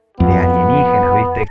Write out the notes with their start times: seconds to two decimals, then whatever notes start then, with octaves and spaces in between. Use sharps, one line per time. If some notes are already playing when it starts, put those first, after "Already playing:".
0.20 F2 B3